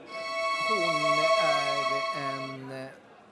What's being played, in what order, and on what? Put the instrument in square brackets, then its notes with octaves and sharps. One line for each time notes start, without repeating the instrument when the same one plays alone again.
[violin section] E5 C#6